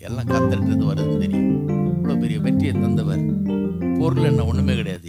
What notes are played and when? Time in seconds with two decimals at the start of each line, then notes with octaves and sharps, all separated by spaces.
0.09 A#2
0.27 F3 C4 G4 C5
0.44 G2
0.62 D3 A3 C4
0.79 D#3
0.97 A3 D4 A4 C5
1.15 G3
1.33 C4 D#4 G4
1.50 D3
1.68 G3 D4 F4
1.86 F3
2.05 A#3 D4
2.22 D#3
2.40 G3 C4
2.57 G2
2.75 D3 G3 A#3 F4
2.93 D#3
3.10 A3 D#4
3.29 G3
3.46 D4 G4 A#4
3.64 F3
3.81 C4 F4
4.00 C3
4.17 D#3 A3 D#4 A4
4.34 F2
4.53 D3 G3
4.70 F3